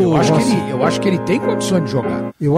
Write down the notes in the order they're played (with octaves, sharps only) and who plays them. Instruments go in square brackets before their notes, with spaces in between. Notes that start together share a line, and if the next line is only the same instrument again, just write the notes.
[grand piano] A#2 G#3 C4 G#5
A#5
G#5
A#2 G#3 C4 A#4
A#2 G#3 C4 C5
A#2 G#3 C4